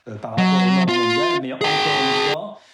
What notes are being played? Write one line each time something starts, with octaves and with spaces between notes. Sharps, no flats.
F#3
F4
G#4 G5